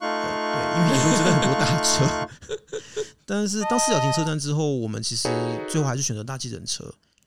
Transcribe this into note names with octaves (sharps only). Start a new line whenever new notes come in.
A3 D#4 F4 F5 C#6 F#6
D#5 A5
D#4 F#4 G#4 A4 B4 C#5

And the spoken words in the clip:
呃，对，因为沿路真的很多大车。但是当四角亭车站之后，我们其实最后还是选择搭计程车，